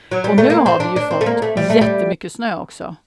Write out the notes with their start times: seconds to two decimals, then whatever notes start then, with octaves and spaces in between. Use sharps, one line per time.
0.11 F#3
0.24 G3
0.38 A3
0.50 A#3
0.66 C4
0.80 D4
0.96 D4
1.11 C4
1.21 A3
1.26 A#3
1.42 A3
1.57 G3
1.70 A3
1.81 G3